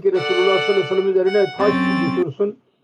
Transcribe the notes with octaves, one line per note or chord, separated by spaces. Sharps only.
A4 D5 F#5
F#5
F#2 C4 C#4 A6